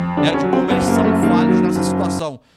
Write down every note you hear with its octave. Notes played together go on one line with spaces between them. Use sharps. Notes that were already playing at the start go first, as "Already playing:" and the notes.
Already playing: F2
D3 D4
C#4
F#3
C4
F#1 B3
A#3
F#2
A3
D#3 A#3
F#3
F#1